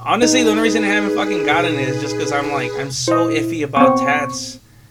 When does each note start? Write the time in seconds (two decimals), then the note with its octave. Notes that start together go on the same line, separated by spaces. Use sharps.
0.22 D#4 G#4 B4
3.08 E4 C5 D#5
3.77 B3 C4 C#6